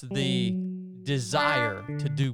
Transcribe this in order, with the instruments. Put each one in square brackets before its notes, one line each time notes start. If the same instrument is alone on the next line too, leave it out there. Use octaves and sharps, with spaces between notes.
[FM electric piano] G3
F#3
[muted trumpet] D4
[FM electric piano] D3